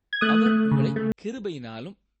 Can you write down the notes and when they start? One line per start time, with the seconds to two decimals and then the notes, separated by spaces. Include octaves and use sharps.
0.13 G#6
0.21 A3 D#6 F#6
0.46 A3
0.71 C#3
0.96 A3